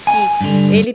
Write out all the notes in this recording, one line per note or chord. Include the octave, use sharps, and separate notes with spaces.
G#5
G2 D3